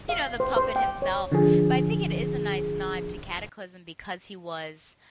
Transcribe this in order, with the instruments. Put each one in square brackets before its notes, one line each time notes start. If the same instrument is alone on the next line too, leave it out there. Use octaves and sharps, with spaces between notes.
[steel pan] F5
C5
C5
G5
C#5
[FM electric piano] D3 F3 G#4